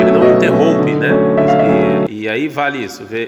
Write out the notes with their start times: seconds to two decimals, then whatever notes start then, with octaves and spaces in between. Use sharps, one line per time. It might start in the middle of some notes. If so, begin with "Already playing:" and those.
Already playing: B2 F#3 A3 C#4 E5
0.21 B2 D#5
0.51 F#3 A3 C#4
0.79 D3
1.08 F#3 A3 C#4
1.37 D3 E5
1.48 F5
1.59 E5
1.67 F#3 A3 C#4